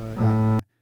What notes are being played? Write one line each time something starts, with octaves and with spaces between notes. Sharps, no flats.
A2